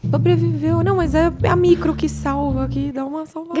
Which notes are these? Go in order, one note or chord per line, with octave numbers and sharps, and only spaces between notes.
A#2 C#3 E3 G3
G2 A#2
C2 F2 C4
G2 B2 D3 D#3
D2 A3
B1 A2 F#3 C#4